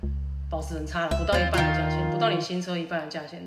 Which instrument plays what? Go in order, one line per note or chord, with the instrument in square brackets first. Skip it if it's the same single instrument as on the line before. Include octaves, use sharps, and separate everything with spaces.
[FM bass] C#2
[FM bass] C#2 [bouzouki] E5
[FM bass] D#2 [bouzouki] C4 F4
[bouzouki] D#3 F4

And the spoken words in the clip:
保持很差了，不到一半的价钱，不到你新车一半的价钱。